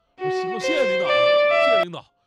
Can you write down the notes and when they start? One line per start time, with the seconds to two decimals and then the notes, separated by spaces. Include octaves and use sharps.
0.19 F#4
0.62 C5
1.07 D5
1.51 E5